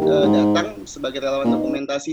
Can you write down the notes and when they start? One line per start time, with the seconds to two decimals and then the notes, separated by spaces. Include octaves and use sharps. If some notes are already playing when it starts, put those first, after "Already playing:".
Already playing: G2 D#3 A#3 E4 G4
0.22 G#2
1.44 A#2 B3 D#4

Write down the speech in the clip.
uh, datang sebagai relawan dokumentasi